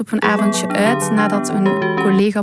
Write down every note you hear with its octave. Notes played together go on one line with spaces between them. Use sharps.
F#3 G#4
B3
F#3
D4
D3 G4
F#3
D4
B3
E3
G#3 G4
E3 F#4
C#4 G4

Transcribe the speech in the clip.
op een avondje uit nadat een collega